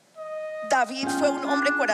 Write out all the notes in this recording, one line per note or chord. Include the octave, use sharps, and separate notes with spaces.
D#5
C#4 F4 G#4 G5
D4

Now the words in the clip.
David fue un hombre